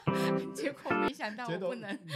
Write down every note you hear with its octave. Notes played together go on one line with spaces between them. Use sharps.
E3 G3 C4
G3 D4 F4 A4